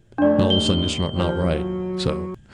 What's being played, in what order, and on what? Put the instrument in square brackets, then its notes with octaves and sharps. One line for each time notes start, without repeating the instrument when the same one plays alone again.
[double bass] F2 A3 [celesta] D4 D5
[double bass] D#2 [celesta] G7
[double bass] D#2 F3
F#3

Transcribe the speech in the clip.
and all of a sudden it's not not right. So